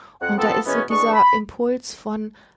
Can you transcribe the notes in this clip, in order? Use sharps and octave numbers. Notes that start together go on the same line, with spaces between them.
F2 F#5
F3 B3 C4 A4
B2 E3 G#3 B3 C#4
E2 G#3 D4 C#6
B5